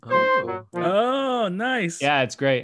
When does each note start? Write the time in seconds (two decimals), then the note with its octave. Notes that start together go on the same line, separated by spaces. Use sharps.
0.11 A2 F#3 C5
0.42 A#2 F#3
0.74 A#2 F3